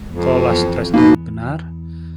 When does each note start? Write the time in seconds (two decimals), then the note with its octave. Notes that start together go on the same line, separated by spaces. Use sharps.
0.09 F2
0.94 B2 A#3 D#4